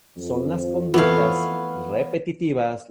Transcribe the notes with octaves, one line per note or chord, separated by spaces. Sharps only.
F2
E3 A3 B3 C#5 F5